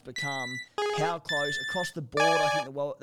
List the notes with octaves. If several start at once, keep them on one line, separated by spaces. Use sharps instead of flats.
B6
G#4
A6
D5 G#5